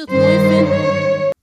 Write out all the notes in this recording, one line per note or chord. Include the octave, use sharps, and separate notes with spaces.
G2 D#3 C5
C#5